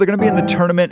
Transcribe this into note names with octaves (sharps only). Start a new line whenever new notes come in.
G#2 E3 G3 F#5
G5